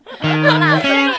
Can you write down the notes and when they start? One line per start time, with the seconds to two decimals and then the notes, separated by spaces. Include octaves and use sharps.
0.24 D#3
0.84 C#4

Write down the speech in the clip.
啦，所以